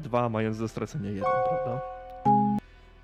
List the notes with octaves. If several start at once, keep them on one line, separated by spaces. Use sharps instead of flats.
C5 F#5 C#6
C3 G#3 G#5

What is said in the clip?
dwa, mając do stracenia jeden, prawda?